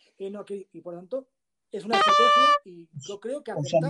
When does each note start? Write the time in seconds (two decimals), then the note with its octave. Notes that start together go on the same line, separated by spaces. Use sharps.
1.93 G4
2.01 D#5
2.09 D5